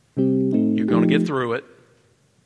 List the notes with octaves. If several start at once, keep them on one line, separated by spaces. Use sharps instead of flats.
C3 G3 C4 G4
A2 A3 C4 D#4
F3 A3 D#4 G4